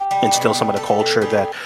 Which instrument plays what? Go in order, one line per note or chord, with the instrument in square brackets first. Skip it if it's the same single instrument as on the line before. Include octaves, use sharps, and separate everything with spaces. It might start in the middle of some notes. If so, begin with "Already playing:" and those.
Already playing: [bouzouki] G4
G3
B2
G3
G3 A4
B2
G3 G#4